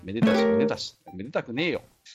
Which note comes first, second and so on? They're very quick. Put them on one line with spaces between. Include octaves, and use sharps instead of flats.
A3 C#5 B4 G4 A#4